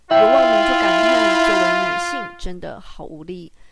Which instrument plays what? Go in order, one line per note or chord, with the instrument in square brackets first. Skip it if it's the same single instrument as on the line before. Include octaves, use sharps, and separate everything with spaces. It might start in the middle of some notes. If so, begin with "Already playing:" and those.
[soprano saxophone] E4 [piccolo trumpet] F4 [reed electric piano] E5 G5